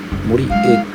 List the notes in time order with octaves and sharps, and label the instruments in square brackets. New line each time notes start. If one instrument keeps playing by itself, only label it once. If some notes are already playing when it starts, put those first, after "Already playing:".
[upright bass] F#1 D3
[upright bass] F#3 G#3 [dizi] F5